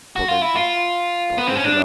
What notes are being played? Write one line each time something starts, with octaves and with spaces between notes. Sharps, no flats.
F#4
F4
E4
F4
B3
C4
C#4
D4